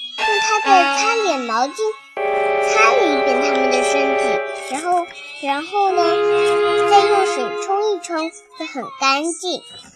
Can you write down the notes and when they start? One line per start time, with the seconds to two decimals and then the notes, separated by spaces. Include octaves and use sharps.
0.18 A5
0.64 C#4
0.98 E6
2.17 G4 G#4 C#5 D5 E5 G5
5.88 F4 G#4